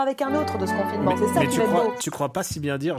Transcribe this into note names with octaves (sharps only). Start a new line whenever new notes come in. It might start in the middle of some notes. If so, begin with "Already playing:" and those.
F#2 F#3 A3 D4 G4
A3 A4
B3 B4